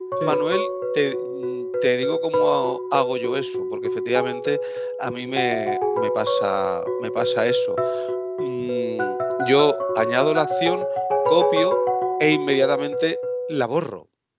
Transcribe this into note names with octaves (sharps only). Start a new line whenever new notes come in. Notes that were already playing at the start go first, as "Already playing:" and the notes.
Already playing: F#4
C#5 C#6
B4
B4 B5
F#4 C#5 C#6
B4
F#4
F#4
B4
B4
B4 B5
F#4
B4
F#4
F#4
F#4
G#4 B4 G#5
B4
B4
F#4
F#4 F#5
E5
F#4 F#5
G#4 G#5
B4 B5
B4 C#5 C#6
B4
F#4
B4
B4
F#4 E5 E6
F#4
F#4
B4
F#4 F#5 F#6
E5 E6
F#4
F#5 F#6
C#5 E5 E6
C#5 C#6
F#4
C#5 C#6
F#4 E5 E6
F#5 F#6
C#5 F#5
G#4 G#5
C#5
F#5
G#4 C#5 G#5
B4 B5
G#4 C#5 G#5
C#5 C#6
F#4 B4 B5
F#5
F#4 F#5
F#4
B4
B4
B4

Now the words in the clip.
Manuel, te, te, digo cómo hago yo eso, porque efectivamente a mí me, me pasa, me pasa eso. Mm, yo añado la acción, copio e inmediatamente la borro.